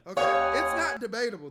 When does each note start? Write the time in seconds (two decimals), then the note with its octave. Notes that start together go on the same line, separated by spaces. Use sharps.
0.17 D#2 G4 C#5 F5 F#5 G#5 D#6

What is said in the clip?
Okay. It's not debatable.